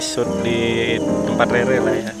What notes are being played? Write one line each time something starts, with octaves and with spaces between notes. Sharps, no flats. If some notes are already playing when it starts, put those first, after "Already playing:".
F2 G3 A#3
F2
C3
D#3
D4
F2 G#3 C4
F2
C3
D#3 G4
F4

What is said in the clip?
shoot di tempat Rere lah ya.